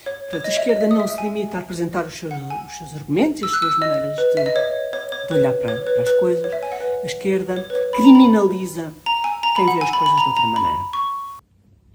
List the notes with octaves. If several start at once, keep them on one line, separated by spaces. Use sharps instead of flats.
C#5
C#5
D#5
E5
D#5
E5
D#6
E5
E5
G#5
F#5
G#5
E6
F#6
E6
D#5
B4
E5
D#5
C#5
C#5
C#5
B4
C#5
B4
B4
C#5
E5
G#5
F#5
B4
C#5
B4
C#5
B5
A#5
B5
A#5
G#5
A#5
B5
F#5
G#5
B5
B5
A#5
A#5
B5
C#6